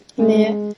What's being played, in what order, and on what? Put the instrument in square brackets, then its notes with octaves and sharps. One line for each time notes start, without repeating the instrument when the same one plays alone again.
[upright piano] G#3